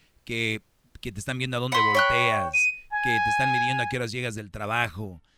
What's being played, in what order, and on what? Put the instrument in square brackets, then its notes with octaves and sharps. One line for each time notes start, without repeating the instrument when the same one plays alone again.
[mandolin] F#5 C6 [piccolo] B5
[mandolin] C#5 G5 F#6
[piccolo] D#7
[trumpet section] G#5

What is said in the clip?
que, que te están viendo a dónde volteas, que te están midiendo a qué horas llegas del trabajo,